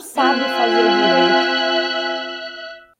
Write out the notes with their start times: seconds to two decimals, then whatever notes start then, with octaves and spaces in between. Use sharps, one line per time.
0.18 C4 F4 E5 G#5 F#6